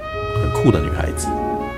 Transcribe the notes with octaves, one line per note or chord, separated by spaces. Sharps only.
F#2 A2 G#4
G#3 A3 B3 D4 F4 G#5